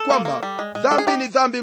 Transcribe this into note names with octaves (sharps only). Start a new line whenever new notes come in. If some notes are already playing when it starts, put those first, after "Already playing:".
Already playing: A4
A#3
A#3
G3
G#3
G#3
G#3 A4
G#4
D#4 G4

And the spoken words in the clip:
kwamba dhambi ni dhambi